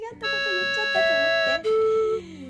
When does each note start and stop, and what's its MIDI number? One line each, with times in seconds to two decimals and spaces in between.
0.23 1.55 73
0.23 1.55 88
0.94 1.56 76
1.64 2.14 69